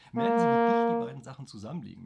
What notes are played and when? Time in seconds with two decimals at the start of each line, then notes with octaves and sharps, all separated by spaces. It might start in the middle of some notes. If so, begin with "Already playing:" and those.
0.17 A#3